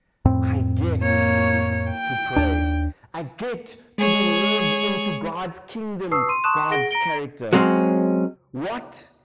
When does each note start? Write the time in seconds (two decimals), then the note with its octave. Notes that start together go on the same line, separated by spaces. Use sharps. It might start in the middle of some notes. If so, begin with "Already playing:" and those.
0.25 F2 A2 C4
1.01 A#3 C#5
1.91 G5
2.36 D#2 D4
3.98 G#3 G#4 C#5
6.11 B4 A5 C#6 D#6 E6 C7
6.28 C6 D#7
6.44 A5 C6 C#6 D#6 F#6 E7
6.71 G#4 F#5 A#6 D7 G7
6.91 A#5 A#6 D7 G7
7.53 F#3 G#3 C4 C#4